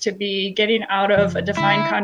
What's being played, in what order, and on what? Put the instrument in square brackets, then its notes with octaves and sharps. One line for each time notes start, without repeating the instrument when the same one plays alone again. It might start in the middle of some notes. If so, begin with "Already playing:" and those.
[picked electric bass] F#1 F3
[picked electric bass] D3 G#3 [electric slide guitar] E4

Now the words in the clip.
to be getting out of a defined